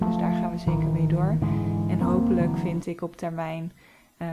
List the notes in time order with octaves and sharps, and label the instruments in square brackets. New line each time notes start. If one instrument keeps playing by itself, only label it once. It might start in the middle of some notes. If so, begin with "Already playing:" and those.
[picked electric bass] F3 A3
D1 G#1 D#3 E3
G#2 D3 E3 G#3
E1 A#3 C4
D3 E3 F#3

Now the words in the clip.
Dus daar gaan we zeker mee door. En hopelijk vind ik op termijn